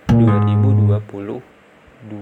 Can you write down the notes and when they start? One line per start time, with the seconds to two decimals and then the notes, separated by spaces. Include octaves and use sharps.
0.09 A#2
0.27 G#2